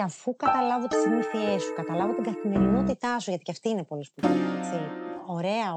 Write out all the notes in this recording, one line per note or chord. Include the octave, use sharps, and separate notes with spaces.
G5 A5 E6
D#4 A4
B4
F4
C2
F#3 C4 D4 D#4 F4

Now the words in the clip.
αφού καταλάβω τι συνήθειέ σου, καταλάβω την καθημερινότητά σου, γιατί και αυτή είναι πολύ σπουδαία, έτσι. Ωραία